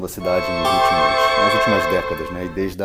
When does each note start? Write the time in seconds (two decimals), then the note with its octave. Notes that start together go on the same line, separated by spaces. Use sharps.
0.23 A4 C5 E5 C#6
0.65 G4